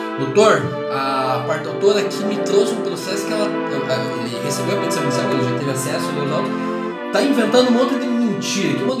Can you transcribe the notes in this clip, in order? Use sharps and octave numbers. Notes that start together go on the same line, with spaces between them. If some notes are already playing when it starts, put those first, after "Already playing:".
Already playing: A3 E4 G4 B4
A3 D4 A4 D5
D3 F3 C4 G4 D5
E3 A3 C4 E4 B4
G3 B3 E4 B4 D5
F3 A3 C4 F4 C5
B3 D4 F4 B4 D5
B3 F4 B4 D5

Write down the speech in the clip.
doutor, a parte autora aqui me trouxe um processo que ela, ele recebeu a petição inicial, ele já teve acesso ali aos autos, tá inventando um monte de mentira, que um monte